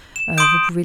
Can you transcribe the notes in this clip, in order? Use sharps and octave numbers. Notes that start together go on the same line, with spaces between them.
E7
C6 D#6 G6 D7